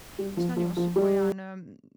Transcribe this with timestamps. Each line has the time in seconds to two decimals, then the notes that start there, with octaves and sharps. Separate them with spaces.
0.18 G3
0.37 F3
0.57 F3
0.77 F3
0.96 G3